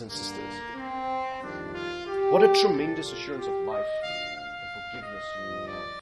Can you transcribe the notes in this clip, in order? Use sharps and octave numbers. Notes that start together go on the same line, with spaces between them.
G2 D3 G3 A#3
C4
F2 D#3 G3 D4
F4
G4
C2 A#2 G3 A4
F4
G4
D#5
D2 D3 F3 F5
F5
D#5
G2 F3
D5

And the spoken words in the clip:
and sisters, what a tremendous assurance of life and forgiveness we have